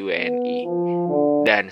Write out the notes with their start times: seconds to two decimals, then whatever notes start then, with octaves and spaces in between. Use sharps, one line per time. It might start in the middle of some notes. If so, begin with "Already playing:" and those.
0.16 B3
0.64 F3
1.08 D3